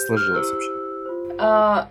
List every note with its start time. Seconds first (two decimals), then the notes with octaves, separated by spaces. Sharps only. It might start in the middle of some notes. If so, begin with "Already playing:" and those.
Already playing: G4 C5 G6
0.17 F6
0.34 E4 G4 C5 E6
1.06 F4 C5